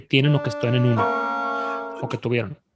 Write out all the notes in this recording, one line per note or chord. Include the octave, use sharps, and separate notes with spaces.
D4
A3 A#3 C#4 C#6